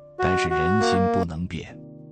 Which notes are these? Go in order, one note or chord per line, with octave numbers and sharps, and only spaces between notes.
F#4
F#4
A#3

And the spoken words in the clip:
但是人心不能变。